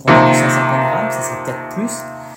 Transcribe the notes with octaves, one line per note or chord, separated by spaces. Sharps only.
C3 D#3 F3 A#3